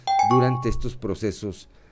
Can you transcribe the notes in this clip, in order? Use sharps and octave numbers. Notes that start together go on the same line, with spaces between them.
G5
G#5
C#6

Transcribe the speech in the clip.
durante estos procesos